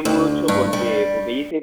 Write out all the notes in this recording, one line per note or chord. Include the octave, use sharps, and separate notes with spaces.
D2
G2
G3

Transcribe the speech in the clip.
mucho porque, porque dice,